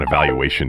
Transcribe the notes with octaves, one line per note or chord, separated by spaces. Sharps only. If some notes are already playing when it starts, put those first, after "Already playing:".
G#5
E5
A#5
G5
A4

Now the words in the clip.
evaluation